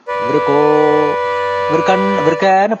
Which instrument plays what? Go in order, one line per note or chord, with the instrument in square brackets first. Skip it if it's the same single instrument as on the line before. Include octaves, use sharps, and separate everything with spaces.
[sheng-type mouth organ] B4 D5